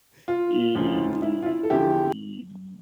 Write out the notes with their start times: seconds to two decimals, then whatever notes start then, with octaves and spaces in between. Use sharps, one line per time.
0.28 F4
0.75 E1 D2 C#3 F3
1.22 E4
1.42 F4
1.46 E4
1.63 A4
1.70 E2 D3 F3 E4 G4